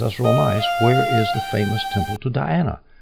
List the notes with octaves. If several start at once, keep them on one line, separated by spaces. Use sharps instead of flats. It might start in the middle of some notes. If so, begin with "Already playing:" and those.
D#5
F5
G5